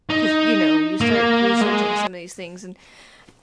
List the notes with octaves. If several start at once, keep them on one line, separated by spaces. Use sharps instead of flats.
D#4
A#3
G#3